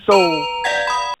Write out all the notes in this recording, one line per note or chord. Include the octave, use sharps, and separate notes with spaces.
B4 A#5 F7
D5 F5 F#5 G#6
B5 D#6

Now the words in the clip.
so